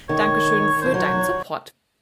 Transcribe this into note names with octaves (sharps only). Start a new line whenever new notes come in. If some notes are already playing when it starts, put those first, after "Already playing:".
D#3 C#5
F3 C5
F#3 C#5